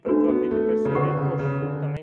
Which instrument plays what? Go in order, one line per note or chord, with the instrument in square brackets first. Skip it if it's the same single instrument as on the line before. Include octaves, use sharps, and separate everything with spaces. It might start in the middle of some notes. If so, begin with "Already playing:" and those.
[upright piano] A3 [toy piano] D4 F#4 B4
[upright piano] B3
A3
C#3
[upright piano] D3 [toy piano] B4 F#5 C#6
[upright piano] C#3
C#3
D3